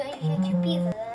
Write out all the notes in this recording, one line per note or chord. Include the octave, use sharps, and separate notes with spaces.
D#3
F#3
F3